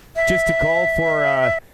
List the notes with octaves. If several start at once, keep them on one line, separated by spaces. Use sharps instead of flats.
E5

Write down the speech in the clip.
just to call for uh,